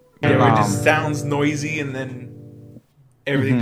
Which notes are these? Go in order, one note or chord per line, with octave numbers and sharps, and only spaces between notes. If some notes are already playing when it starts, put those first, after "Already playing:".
G2 A#2 D3